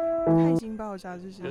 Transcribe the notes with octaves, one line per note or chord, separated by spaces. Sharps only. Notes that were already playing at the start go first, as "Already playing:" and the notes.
Already playing: E4
E3